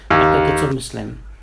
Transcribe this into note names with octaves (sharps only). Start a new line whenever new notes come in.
D#2